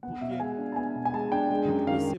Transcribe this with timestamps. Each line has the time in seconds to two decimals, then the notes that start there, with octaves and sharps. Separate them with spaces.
0.03 B3 F#5
0.21 B2 E5
0.31 F5
0.40 G#3 G#5
0.58 D4
0.72 A5
0.76 B3 G#5
0.95 B2
1.05 G#5
1.13 G#3 A5
1.32 D4 G5
1.50 G#3
1.68 F#2
1.87 D#3 F5